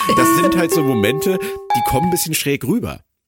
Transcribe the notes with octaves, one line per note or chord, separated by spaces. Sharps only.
C#6
E4
G4
G#5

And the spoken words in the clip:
Das sind halt so Momente, die kommen ein bisschen schräg rüber.